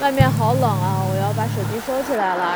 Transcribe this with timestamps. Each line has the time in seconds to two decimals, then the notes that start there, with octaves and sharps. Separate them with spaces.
0.19 A2 D3 E3 G#3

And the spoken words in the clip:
外面好冷啊，我要把手机收起来了。